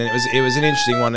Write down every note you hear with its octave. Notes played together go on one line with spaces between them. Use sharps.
A5
A5
G#5
E5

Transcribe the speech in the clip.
And it was, it was an interesting one.